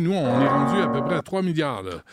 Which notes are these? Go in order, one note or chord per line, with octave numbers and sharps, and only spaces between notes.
G#2
C#3
F#2
A#2
D#3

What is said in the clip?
Nous, on est rendu à peu près à 3 milliards